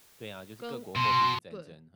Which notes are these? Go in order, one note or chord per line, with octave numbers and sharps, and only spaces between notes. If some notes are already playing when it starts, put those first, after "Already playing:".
B2 C6